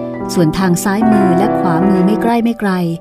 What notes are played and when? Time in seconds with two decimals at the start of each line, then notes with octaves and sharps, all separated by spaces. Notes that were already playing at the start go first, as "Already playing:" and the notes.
Already playing: B2 E4
0.20 G3
0.61 G3
1.01 C3 F#4
1.12 F4
1.21 E4
1.31 F4
1.43 E3
1.82 F#3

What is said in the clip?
ส่วนทางซ้ายมือและขวามือไม่ใกล้ไม่ไกล